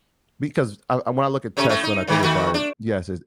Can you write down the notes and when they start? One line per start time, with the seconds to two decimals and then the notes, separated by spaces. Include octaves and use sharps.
1.57 C3 C#4 A4
1.69 A2 A3
1.84 D#4
2.07 G2 D#3 E3
2.23 D#3 A3 F#4
2.54 D4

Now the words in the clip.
because I, I- when I look at Tesla and I think about it, yes, it's,